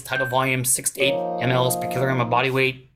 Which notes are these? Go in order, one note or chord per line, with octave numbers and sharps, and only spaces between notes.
G6
F3 A#3 D#4 C#5